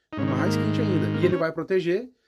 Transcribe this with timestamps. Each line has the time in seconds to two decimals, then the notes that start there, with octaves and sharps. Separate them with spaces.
0.13 D#4
0.17 G#2 C#4
0.22 D#3
0.28 C#4
0.37 C4
0.46 A#3
1.14 A#3
1.23 C4
1.32 C#4